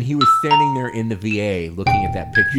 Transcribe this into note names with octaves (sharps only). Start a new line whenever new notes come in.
E6
A#5
E7
G5
G#6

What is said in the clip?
he was standing there in the VA looking at that picture,